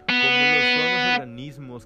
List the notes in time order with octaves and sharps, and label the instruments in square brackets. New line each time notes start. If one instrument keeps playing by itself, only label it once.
[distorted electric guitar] B3